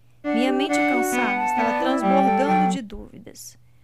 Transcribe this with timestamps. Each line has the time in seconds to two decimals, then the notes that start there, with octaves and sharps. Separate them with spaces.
0.25 D4 F#5
0.47 G4
0.69 D4 F#5
0.91 F#4
1.13 B3 F#5
1.35 A5
1.57 B3 D5
1.79 E4
2.01 G3 G5
2.24 A4
2.46 F#3 G5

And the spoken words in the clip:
Minha mente cansada estava transbordando de dúvidas,